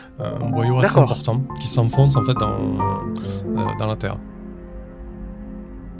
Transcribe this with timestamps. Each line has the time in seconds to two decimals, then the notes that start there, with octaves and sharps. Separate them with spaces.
0.20 F2 C5 D#5
0.31 A#4 D5
0.42 D3 A3 C4 D5 F5
0.53 D#5 G5
0.64 F2 G5 A#5
0.85 D3 A3 C4
1.07 D2
1.29 C3 F3 A#3
1.50 D2 A5 C6
1.72 C3 F3 A#3
1.93 C2 F5 A5
2.15 C3 G3 C6 D#6
2.36 C2 C6 D#6
2.58 C3 G3
2.79 G2 A#5 D6
3.01 F3 A3
3.23 G2
3.44 F3 A3
3.57 A#5
3.66 A5 C6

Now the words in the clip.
Un boyau assez important qui s'enfonce en fait dans, euh, dans la terre.